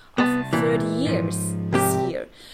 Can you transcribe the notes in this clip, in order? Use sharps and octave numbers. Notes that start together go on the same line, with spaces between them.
C2 B3 A5
A#2 E3
G#2 F3
C2 C3 G4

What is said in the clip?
of 30 years this year.